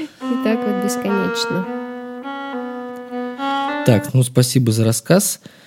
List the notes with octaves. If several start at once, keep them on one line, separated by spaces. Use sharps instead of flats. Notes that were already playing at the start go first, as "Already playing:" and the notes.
C4
B3
A#3
B3
C#4
B3
B3
C#4
D4